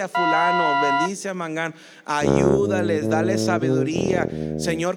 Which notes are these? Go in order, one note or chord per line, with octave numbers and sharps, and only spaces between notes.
F5 B5
C#2
G#2
A2
C3
E1
D#2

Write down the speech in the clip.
a fulano, bendice a Mangán, ayúdales, dale sabiduría. Señor,